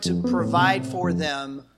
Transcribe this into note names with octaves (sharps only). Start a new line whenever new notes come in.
F2
B3
A2
C3
F2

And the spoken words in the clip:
to provide for them